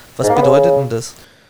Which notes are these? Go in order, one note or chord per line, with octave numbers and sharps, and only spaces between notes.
G#2
A#3
B3
C#3